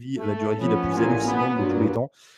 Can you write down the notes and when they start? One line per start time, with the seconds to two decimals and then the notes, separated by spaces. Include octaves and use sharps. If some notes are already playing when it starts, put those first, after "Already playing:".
0.17 A3
0.59 F3 B3 C#4
0.93 A1 A#2 G#5
1.26 B3
1.56 G2 A#2 F#3